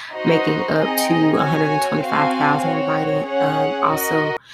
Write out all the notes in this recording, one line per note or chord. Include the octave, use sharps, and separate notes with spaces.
D#4 F#4 C5 D#5
C4 D#4 G#4 D#5
F#4 C#5 G#5
C4 F#4 C5 F5 G#5
C4 F#4 C#5
C#4 G#4 C#5 F#5
F#4 A#4 D#5